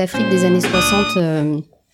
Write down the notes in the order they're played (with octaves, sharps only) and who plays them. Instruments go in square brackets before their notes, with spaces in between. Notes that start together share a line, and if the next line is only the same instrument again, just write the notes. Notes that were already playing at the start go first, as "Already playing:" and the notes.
[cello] A#2 [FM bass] C#4 [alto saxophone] C5
[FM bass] C#2 [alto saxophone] D4 [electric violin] D#6